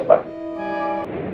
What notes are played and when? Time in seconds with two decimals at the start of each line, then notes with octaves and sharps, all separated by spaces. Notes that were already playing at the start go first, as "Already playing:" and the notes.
0.24 E4 D#5
0.57 G3 D5 G#5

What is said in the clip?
पढ़